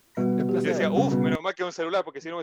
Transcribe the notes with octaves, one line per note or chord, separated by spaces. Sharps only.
B2 G3
G4
G3
C#3
B2 G3